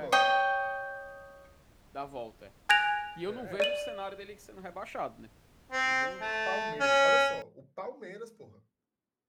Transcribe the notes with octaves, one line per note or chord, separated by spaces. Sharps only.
C#5 D#5 G5
G#5 F#6 G#6 A#6 D7 F7
D5 D#7 F#7
C4
A3
C#4